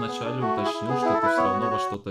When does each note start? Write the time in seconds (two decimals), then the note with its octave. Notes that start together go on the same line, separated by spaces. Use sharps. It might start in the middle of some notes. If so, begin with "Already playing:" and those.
Already playing: G#4
0.08 B3
0.25 D4
0.41 A3 F#4
0.57 E4
0.65 G#4
0.74 E4
0.89 B3 G#4
1.02 E4 G#4
1.14 A4
1.22 E4 B4
1.37 B3 C#5
1.53 F#4
1.62 C#5
1.71 F#4